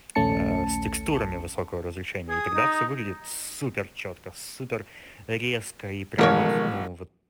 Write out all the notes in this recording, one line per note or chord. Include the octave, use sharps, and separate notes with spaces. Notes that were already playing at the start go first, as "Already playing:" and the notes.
A#1 D#2 A3 C#4 A5 C#7
G#4 D#6
D#4
A1 B2 D#3 F3 G#3 A#4 C#5